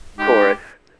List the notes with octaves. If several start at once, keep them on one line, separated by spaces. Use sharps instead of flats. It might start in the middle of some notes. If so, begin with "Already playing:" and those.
G#3 D#4 G4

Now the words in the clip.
chorus,